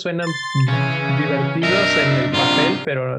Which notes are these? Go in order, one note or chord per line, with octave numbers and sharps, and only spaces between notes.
C6 A6
C#3 E3 C#4
B1 F#2 D4 A#4 D#5 E5
G#2 C3 D4 F4 A#4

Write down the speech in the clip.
suenan divertidos en el papel, pero